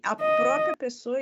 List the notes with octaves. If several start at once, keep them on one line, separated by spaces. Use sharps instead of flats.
D#5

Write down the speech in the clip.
a própria pessoa